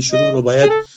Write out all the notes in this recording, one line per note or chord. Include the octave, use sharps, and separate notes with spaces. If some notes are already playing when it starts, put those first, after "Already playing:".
D#5
G#4
A4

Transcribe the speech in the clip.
شروع رو باید